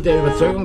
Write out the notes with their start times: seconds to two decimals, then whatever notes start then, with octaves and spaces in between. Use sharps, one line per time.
0.08 D#4 G#4 G#5
0.26 G#5